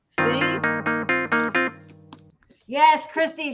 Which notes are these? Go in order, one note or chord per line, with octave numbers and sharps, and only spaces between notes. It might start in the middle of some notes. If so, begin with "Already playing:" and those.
G2 D#3 C4 F4
C4 F4
A#3 D#4
A#3 D#4
C4 F4
A#3 D#4
C4 F4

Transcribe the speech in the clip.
See? Yes, Christy.